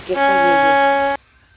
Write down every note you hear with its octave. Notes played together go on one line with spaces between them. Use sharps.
C#4